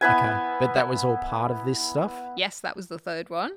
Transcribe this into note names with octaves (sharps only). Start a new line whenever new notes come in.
B3 E4 B4 G#5